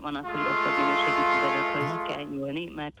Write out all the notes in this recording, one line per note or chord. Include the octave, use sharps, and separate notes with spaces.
G#3 A3 F4